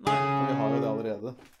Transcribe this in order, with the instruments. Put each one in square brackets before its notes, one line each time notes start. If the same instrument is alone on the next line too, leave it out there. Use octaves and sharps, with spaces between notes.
[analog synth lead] C#3 [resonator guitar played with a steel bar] G#4